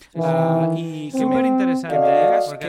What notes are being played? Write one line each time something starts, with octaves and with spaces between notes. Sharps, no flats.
D#3 E3
C4
F#4 A4 D5 D#5 F5